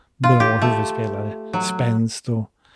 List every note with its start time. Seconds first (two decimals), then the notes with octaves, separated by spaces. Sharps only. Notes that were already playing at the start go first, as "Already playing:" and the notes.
0.24 F4
0.40 G4
0.62 A3
1.53 F#3